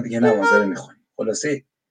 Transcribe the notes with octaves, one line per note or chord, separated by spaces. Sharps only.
A4
A#4